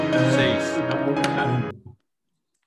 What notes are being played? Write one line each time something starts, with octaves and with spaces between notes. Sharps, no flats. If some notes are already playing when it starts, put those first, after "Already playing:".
Already playing: F#2 C#3 E3 D#4 D#5
D#4 D#5
C#4 C#5
C#2 C#3 E3 G#4 G#5
G#4 G#5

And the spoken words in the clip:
É, 6. Tá bom pra caramba.